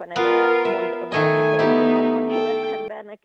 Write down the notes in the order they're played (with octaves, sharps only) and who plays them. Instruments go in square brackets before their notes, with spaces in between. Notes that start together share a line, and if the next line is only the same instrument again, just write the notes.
[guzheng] B3 [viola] F4 A#4
[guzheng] E5
[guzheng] D#3 A3 D#5 [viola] G#5
[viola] B3 D#4 [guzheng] E4 G4
[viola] A4 G5